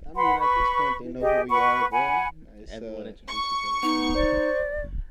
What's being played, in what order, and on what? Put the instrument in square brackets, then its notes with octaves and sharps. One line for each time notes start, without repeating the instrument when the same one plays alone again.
[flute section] B4 F#5 B5 C6
B4 B5 C#6
G4 G#4 D#5
B4 F#5 B5 C#6
F#5 G#5 B5
[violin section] C#6
[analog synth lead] B3 [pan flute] D#4
[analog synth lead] C5 [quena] D5